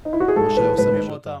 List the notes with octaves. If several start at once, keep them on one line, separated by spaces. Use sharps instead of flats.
D#4
E4
F#4
G#4
G#2 A4
E3 B4
G#2 B4